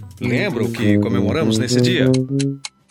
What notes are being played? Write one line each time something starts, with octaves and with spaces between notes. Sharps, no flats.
B2
A#2
G#2
G2
A2
B2
C3
C#3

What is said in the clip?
Lembra o que comemoramos nesse dia?